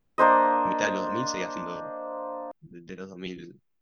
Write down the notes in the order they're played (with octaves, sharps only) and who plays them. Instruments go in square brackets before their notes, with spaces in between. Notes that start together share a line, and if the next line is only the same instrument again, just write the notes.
[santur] A#3 D4 C5 D#5